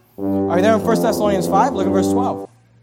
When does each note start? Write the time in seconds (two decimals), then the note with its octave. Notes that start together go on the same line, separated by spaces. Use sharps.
0.18 G2
0.49 G2
0.80 F2
1.11 E2
1.42 F2
1.74 G2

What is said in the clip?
Are you there in 1 Thessalonians 5? Look at verse 12.